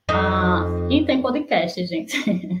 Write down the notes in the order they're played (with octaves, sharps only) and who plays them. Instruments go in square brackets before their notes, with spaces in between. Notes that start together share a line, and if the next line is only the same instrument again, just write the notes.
[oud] F2 D#4